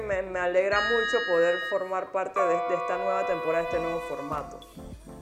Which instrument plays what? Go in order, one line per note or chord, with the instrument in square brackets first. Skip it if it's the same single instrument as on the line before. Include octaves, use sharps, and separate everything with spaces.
[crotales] D#6 G#6 A#6
[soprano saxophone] B4 [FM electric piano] F5 C#6 D6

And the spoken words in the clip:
me, alegra mucho poder formar parte de, esta nueva temporada, de este nuevo formato.